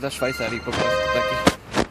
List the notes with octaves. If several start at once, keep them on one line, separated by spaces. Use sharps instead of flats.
F6 C7
C5 D#5 C6 G6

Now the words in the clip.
ze Szwajcarii po prostu taki.